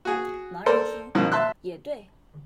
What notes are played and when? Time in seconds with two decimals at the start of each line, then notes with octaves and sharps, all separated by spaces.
0.05 F#4 G#4
0.66 A4 A#4 C5 D5
1.15 F#2 B2 D#3 F3
1.32 E5 A5 C6 E6 F#6